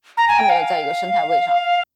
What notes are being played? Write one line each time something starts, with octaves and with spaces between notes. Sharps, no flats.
A#5
G#5
G5
F5